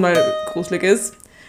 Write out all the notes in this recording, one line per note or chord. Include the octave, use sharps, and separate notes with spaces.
D#5